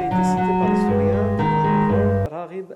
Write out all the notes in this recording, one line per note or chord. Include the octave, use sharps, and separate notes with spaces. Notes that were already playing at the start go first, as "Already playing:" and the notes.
Already playing: D3
F#3
F#3
G#3
G2
G#3
D#3
G#3
G2